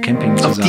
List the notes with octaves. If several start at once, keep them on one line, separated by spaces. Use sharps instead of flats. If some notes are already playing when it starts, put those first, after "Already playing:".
Already playing: A#3
D#3 G3 C4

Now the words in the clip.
Camping auf zusammen.